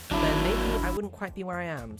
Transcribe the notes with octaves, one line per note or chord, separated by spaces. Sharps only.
G#1 D3 F#3 D4 E4